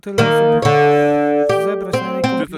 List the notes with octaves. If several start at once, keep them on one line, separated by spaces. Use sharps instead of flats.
D#3 A#3
D3 C#5
G4
C4
C4